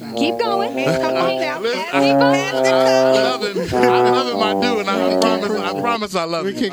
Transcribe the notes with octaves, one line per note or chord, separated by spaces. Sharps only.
A#2
A#2
C3
C#3
C3
B2
G2
F#2
G2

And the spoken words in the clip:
Keep going. Amen. Come on now. Listen, I- I. I love him. I love him. I do, and I, I promise. I promise, I love We it.